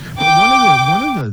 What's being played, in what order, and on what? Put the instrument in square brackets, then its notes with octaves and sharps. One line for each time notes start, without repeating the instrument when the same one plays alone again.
[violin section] G5 D6